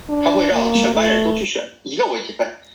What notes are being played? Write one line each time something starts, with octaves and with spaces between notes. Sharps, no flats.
D4
A#3
A3